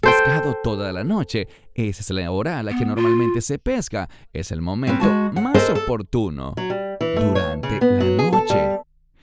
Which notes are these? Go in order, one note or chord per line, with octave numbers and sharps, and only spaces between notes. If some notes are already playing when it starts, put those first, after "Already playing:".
A4 C5 G5
B3
F4
C4 C#4 B4
G#3 F#4 A5
F#5
A4 A#4 C5 D#5 G#5
A4
F#3
G3
E3
A3
C#5
C#3
B3
F#3
G#4
A4
G3